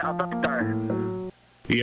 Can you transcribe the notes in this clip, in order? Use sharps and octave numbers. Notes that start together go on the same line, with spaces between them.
F3
A#3
A2
F#3